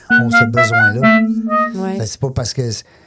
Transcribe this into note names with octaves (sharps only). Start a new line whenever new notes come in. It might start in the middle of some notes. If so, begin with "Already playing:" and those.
A#3 F#5
F5
E5
F5
F#5
A3 E5
D#5